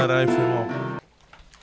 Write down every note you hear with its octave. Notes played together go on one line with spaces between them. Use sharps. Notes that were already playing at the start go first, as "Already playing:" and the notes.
Already playing: F4
F#3 B3 E4 A4
C3 D#3 G3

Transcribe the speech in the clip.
Caralho, foi mal.